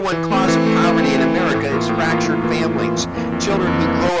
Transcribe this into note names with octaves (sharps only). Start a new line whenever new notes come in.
E3
A3 C4
E3
A3 C4
E3
A3 C4
E3
A3 C4
A2
E3 A#3 F4
A2
E3 A#3 F4
A2
E3 A#3 F4
A2
E3 A#3 F4
F2
E3 A#3
F2
E3 A#3
F2
E3 A#3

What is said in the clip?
one cause of poverty in America is fractured families. Children who grow